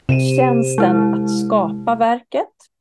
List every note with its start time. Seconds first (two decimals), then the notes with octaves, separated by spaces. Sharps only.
0.09 C3 D#7 E7
0.78 G#3 E4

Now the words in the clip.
Tjänsten att skapa verket?